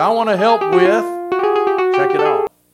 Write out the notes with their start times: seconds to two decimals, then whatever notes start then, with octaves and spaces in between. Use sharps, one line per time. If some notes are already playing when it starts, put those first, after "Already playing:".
Already playing: G#4
0.39 G#4
0.49 G#4
0.61 G4
0.73 F#4
0.85 F4
1.32 F#4
1.39 G4
1.43 G#4
1.56 G#4
1.67 G4
1.78 F#4
1.94 G4
2.10 G4
2.19 A4
2.25 G#4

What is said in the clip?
I want to help with, check it off.